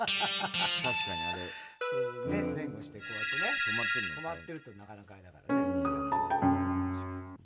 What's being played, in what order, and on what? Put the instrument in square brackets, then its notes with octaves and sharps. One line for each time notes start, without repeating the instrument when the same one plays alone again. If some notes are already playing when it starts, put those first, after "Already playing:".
[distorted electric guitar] G3
F3
A5
A5
[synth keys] B4 E6
[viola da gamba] F2 D3
[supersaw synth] F6 G#6 A#6 B6 D#7 E7
[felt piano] C#4
D#6
A5
G5
F#2